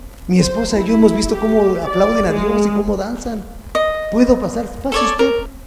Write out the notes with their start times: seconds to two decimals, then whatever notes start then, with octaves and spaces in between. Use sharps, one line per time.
0.40 C5
0.75 E4
1.31 G4
1.87 D5
2.28 G#3
3.75 D#5
4.92 A4 C#5 D5
5.19 A#4